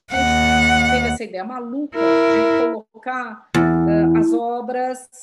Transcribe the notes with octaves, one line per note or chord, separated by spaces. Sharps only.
D#2 F#5
E4 A#4
E2